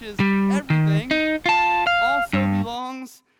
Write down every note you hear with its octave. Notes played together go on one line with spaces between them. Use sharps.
G3
D#3
D#4
F4 A5
F5
G2